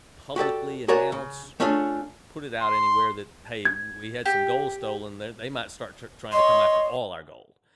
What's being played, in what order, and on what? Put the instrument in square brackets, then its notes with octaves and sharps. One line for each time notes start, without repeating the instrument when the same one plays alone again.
[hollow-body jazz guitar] F#4 G4 A4 D5
F#4 G#4 A#4 C#5 D5 F#5
C#3
A3 C#4 D4 F4 G#4
[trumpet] C6
[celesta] G#6
[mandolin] G4
[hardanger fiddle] C#5 C6 [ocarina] D#5